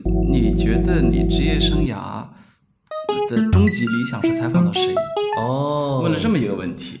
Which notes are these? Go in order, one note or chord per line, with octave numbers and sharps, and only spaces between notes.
G#1 E3 F#3
D#5
G#4
A3
F#2
B6
F6
E4
F3
F#4
E5
G#4
A5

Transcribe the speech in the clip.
你觉得你职业生涯的终极理想是采访到谁？哦，问了这么一个问题。